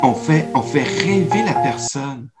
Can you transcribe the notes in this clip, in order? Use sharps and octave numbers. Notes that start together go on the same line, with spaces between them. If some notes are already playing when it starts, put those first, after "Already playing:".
Already playing: A#2 F5 G#5
A#3
G3
A#2
G3
A#2
A#2 G#5
A#2 F5 G#5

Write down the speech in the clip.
on fait, on fait rêver la personne,